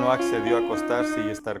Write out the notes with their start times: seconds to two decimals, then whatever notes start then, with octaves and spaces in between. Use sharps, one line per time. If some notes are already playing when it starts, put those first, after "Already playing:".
Already playing: C#4
0.19 F4
0.47 F4
0.73 D#4
1.00 D#4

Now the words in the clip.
no accedió a acostarse y estar